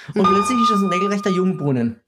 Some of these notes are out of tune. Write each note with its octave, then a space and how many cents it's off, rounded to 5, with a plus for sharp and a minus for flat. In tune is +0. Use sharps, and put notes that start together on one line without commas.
D#6 -40